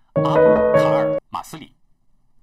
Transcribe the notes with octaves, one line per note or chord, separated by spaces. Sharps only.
D#3 C#5
B4 D#5
A3
B4 D#5
D#3 C#5